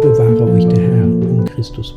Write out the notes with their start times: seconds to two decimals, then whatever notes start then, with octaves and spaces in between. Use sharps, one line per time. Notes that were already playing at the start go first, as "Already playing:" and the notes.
Already playing: A4
0.10 A#2
0.29 A#3
0.47 F3
0.65 A#2
0.84 A#2
1.04 A#3
1.22 A#2 G4